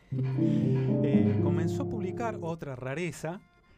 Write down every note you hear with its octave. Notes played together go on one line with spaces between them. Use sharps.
C3
E3 A3 D4
C3
G#3 D4 G#4
G#2
F3